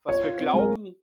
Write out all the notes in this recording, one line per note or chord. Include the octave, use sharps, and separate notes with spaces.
F4 C#5
F4
C4
G#3 A#4